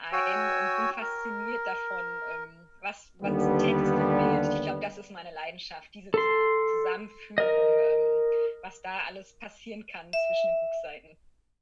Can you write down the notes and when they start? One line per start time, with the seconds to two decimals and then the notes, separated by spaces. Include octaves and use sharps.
0.12 F#4 C#5 G5 G#5 E6
1.01 A#4
3.23 D#2 D3 G3 B3
6.14 A4 C6
7.38 A#4 D#5
10.13 E5